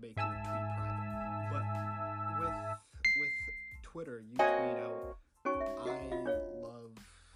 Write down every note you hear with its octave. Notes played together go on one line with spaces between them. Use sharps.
G#2 E5 G#5 A5 E6
C7
A#3 C4 F#4 C#5 D#5 G#5
C#4 D#4 F#4 C#5 G#5 C#6
E5
F#4 D#5 F#5 A#5
F4 D#5 F5
D4 C#5 F5